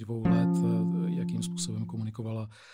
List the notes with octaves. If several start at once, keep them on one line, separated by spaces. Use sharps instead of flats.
F3 C#4